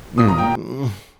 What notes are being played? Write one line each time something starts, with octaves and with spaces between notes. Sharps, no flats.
A#2 D#6
A#5
A#3
G5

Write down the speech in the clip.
Mm-hmm.